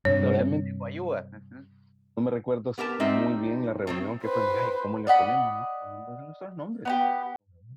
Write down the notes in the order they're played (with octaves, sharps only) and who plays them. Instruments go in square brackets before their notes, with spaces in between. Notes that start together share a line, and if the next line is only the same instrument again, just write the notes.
[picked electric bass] G2 C3 [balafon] C#5
[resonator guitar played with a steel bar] B3 G4 A#4 A5
G3 C4 D#4 D#5 E5
A2 F#3 C4
[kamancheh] B4 C5
[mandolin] D5 D#5 F#5 B5
B3 D#4 G4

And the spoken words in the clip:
realmente Guayúa. no me recuerdo muy bien la reunión que fue, mira, ¿y cómo le ponemos? No, pongamos nuestros nombres. Pongamos